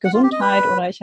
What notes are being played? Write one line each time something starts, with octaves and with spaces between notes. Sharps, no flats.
F#5
F4
G4
D#5
B4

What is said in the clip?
Gesundheit oder ich